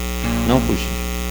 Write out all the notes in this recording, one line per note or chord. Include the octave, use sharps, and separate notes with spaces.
A#2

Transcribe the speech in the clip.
Não fugir.